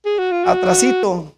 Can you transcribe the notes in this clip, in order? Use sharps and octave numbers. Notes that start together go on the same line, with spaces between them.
G#4
F#4
F4
F#4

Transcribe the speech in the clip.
atrasito.